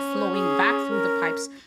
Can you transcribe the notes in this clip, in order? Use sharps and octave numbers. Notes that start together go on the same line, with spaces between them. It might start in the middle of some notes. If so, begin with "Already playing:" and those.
Already playing: C#4
C5
G#4
A#4